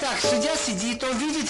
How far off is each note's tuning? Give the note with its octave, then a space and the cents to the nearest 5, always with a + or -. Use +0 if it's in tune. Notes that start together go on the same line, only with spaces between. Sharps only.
A4 -45 D5 +0